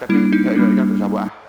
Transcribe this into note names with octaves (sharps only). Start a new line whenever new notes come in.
G3 A#3 D4 E4
D#4
G3 A#3 D4